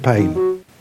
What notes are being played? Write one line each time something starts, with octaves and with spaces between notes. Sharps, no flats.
D#3
F#3